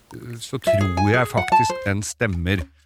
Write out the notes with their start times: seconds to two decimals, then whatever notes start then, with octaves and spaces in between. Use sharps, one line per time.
0.67 E5
0.81 G#4
0.97 G#5
1.14 G#4
1.37 F#5
1.52 A5
1.70 C5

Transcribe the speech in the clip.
så tror jeg faktisk den stemmer.